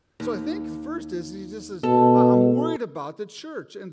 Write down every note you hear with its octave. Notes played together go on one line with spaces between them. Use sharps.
D#2
B2 A4